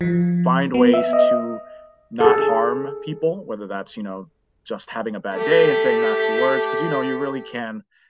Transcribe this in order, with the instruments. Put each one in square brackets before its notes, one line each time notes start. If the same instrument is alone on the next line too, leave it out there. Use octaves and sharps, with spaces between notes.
[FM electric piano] F3
B3
E5
D#5
[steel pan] G#4 A4
[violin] A3 G4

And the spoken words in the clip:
find ways to not harm people, whether that's, you know, just having a bad day and saying nasty words, because, you know, you really can